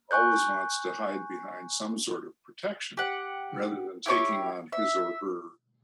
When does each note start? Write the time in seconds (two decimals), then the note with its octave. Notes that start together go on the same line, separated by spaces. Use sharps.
0.11 G#5 C#6 F#6 G6
2.97 G4 F#5
4.06 E4 G4 C#5 C#6
4.72 E5